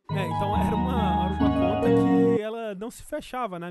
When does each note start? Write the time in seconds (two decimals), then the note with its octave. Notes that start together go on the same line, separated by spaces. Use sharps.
0.09 G#2 D#3 A#3 B5
0.31 G#5
0.53 D#2 D#3 F#3 A#5
0.74 A#5
0.96 D#2 D#3 G#3 G#5
1.17 G#5
1.40 G#2 D#3 A#3 C#4 F#5
1.56 D#5
1.61 F5
1.82 A#2 F#3 A#3 C#4 A#4